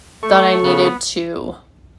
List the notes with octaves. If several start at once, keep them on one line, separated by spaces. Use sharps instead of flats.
A3 A4 C#6
C#3 B3